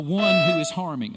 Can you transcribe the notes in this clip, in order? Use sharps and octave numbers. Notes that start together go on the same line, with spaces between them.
E5